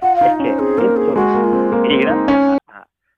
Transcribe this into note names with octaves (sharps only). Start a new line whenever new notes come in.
F4 F#5
F5
D#4
C#4
C5
C4 G#4
A#3 A#4
G#4
G#3 F#4
A#3
F4
C4
A#3
C4
D#4
C#4